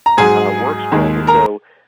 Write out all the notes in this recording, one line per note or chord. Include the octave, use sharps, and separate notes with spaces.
A#5
G#2 F#3 G#4 G#5
D#2 D#3 G#3
A#4 A#5